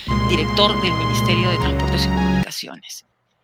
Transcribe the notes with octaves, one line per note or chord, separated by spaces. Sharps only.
C2 A#2 G#3 C6
C#2 C#3 F#3 A#5
A#5
A#5
G#5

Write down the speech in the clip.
director del Ministerio de Transportes y Comunicaciones.